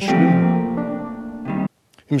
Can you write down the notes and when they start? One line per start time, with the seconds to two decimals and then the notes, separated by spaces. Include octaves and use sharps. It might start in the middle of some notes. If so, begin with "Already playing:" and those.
0.01 G3
0.08 F2 C3 F3 A3 C4 G4
0.42 A#3
0.77 D4
1.45 C3 D#3 G3